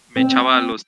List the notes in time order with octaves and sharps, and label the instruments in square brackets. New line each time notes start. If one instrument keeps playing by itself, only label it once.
[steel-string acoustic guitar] C4